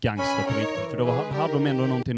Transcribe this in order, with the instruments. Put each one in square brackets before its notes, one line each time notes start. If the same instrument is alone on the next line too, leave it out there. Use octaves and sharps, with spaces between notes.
[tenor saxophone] C#4 [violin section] G#5 B5
[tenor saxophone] C#4 [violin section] A#4 C#5
[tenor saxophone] D#4
E3
D#3
[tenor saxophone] E3 [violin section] G#4 B4
[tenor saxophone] G#3
[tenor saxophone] G3 [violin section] G4 A#4
[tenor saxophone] D#3
[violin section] G4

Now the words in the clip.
gangster på riktigt. För då hade de ändå någonting